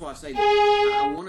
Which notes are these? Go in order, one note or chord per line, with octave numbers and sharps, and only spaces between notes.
G#4